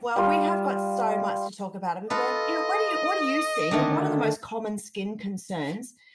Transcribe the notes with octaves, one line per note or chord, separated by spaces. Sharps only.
G3 F4
F4 A4 B4 D#5
D3 D#3 A3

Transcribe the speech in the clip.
Well, we have got so much to talk about. I mean, where you know, what are you what are you seeing, and what are the most common skin concerns